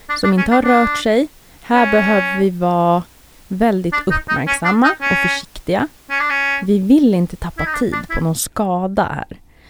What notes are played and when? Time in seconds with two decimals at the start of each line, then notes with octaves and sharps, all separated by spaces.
0.09 D4
0.24 D4
0.38 C#4
0.51 D4
0.64 D4
1.74 C#4
3.93 D4
4.10 D#4
4.29 D#4
4.47 C#4
4.65 D4
4.83 D#4
5.01 C#4
6.10 C#4
6.19 D4
6.30 C#4
7.58 E4
7.66 D#4
7.73 D4
7.93 D4
8.10 E4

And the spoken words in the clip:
Som inte har rört sig. Här behöver vi vara väldigt uppmärksamma och försiktiga. Vi vill inte tappa tid på någon skada här.